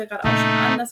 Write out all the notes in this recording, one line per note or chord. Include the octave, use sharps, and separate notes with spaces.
A#2 C#3 A3 D#4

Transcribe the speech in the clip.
ja gerade auch schon an, dass